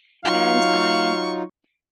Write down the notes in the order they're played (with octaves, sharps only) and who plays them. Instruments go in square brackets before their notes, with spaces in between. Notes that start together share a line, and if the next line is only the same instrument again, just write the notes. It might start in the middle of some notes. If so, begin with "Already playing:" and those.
[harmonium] F#3 D#4 F4 [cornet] F5 [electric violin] C#6